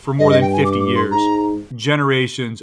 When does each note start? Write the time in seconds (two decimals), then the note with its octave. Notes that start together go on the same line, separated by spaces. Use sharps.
0.19 G2 D#5
0.30 D#5
0.42 G5
0.53 G#5
0.65 D6
0.80 D6
0.96 C6
1.11 G#2 A#5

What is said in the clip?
for more than 50 years. Generations